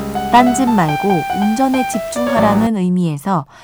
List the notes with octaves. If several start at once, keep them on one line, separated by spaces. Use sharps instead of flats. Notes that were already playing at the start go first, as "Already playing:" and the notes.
Already playing: C#2 C#3 G3
F#5
E5
F#5
A5
G5
G5
F#5
G5
G5
E5
D5
C#5
A1 A2 F#3 D5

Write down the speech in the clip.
딴짓 말고 운전에 집중하라는 의미에서